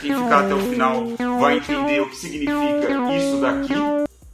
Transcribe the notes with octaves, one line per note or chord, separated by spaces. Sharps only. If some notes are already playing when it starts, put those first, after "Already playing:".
C#4
B3
A#3
G3
B3
A#3
B3
D4
C#4
D4
D4
C#4
B3
C#4
C#4
D4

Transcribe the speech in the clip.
Quem ficar até o final vai entender o que significa isso daqui,